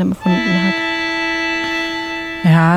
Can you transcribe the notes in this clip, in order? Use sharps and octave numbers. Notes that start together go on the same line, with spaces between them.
E4 A5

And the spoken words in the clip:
empfunden hat. Ja,